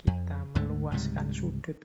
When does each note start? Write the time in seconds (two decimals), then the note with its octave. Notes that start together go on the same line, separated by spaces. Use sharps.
0.07 F2
0.55 D2 G#2 D3 A3
0.91 C#2 G#2 C3 G3